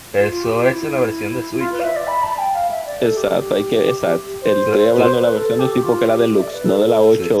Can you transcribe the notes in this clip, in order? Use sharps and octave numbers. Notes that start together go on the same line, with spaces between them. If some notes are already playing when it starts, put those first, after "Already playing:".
F4
F4
G4
F4
E4
E4
F4
B4
F5
E5
D5
B5
A5
G5
F5
E5
D5
A4
G4
G4
C5
B4
C5
B4
A4
G4
G4
F4
G4
A4
E5
D5
B4
A4
A4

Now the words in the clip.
Eso es en la versión de Switch. Exacto, hay que, exacto. El- estoy hablando de la versión de Switch porque es la deluxe, no de la 8.